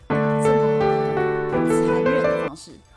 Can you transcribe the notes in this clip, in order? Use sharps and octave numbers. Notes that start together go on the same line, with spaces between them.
D3 A3 D4
A4
G4
G4
F#4
E3 B3 E4 G4
A4
B4
C5
D5